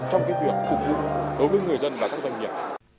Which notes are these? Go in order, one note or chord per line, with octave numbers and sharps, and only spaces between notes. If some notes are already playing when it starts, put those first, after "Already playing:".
Already playing: C3 D#5
D5
C3
G5
G3
F5
F5
D2 G5
D3 D#5
F5
D3
G3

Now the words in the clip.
trong cái việc phục vụ đối với người dân và các doanh nghiệp.